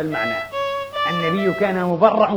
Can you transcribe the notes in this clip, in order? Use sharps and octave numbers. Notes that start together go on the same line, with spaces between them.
E5
C#5
D5
E5